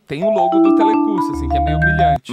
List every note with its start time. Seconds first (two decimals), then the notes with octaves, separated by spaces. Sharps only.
0.22 E5
0.38 G5
0.52 E4
0.65 D4
0.81 A5
0.94 D4
1.18 B5
1.34 D2
1.51 F5
1.67 D#3
1.82 G6
1.99 F5